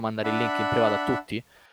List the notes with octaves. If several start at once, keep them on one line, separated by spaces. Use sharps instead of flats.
D4 E5 F#5 B5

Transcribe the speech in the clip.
mandare il link in privato a tutti.